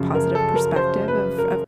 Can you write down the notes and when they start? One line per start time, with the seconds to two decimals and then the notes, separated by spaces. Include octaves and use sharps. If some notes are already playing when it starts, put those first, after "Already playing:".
Already playing: F#2 C#3 F3
0.15 A#4
0.35 A4
0.55 A#4
0.76 C5
1.08 B4
1.38 A#4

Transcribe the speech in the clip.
positive perspective of of